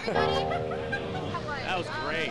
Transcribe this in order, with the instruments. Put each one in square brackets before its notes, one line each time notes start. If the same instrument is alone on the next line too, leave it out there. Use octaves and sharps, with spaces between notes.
[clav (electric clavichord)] D#2 C4 G4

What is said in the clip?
we got everybody? How was That was Oh, great.